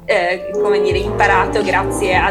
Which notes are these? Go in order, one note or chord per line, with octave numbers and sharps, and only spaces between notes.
D5
B3 C#4 F4 G#4
F#2 A#2
C#4 D4 G4
D2 A#2 B3 C4 D#4 G4